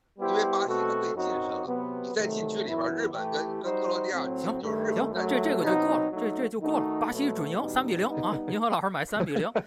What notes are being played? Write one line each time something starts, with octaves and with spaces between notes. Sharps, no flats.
G3 B3 E4 G4 C5
B2 A3 C4 F#4 A4
F#2 F#3 C4 D#4 F#4
C3 F#3 B3
C3 D#3 F#3 A3
F#2 E3 B3 E4
E3 A3 E4 G4
G3 D#4 F#4 C5
A2 F#3 C4
G2 D#3 A3
F#2 F#3 A3
B2 F#3 C4 D#4 F#4
F#3 A3 D#4
D#3 A3 D#4 F#4
B2 F#3 A3
E2 B2 G3 D#4
G3 B3 D#4